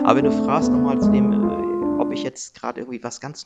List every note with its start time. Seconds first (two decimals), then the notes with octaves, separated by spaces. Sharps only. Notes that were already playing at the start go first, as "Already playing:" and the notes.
Already playing: C4 D4
0.22 A3
0.62 B3
1.02 G#3
1.43 F4
1.82 D4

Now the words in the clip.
Aber wenn du fragst nochmal zu dem, äh, ob ich jetzt gerade irgendwie was ganz